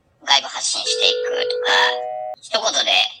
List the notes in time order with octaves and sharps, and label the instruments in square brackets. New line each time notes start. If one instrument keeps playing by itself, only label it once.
[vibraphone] A4 [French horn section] B4
[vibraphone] D#5 F#5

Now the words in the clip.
外部発信していくとか、一言で